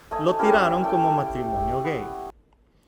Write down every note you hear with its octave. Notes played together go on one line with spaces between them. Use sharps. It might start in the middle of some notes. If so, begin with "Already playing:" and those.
A3 D#5 G#5
C#4 E4 G4 A#4
A3 G5
B3